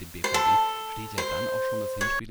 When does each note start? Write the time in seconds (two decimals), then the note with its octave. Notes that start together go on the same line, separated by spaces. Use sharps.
0.24 C5
0.34 A4
1.18 C5
2.01 C#5